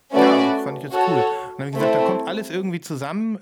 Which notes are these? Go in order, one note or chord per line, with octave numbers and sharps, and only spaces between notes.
A3 C#4 F#4 B4 D5
F#4 A4 C#5
A3 C4 E4